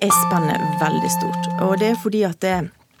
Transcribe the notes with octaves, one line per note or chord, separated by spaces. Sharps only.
F3 A5 D6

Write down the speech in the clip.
er spennet veldig stort. Og det er fordi at det,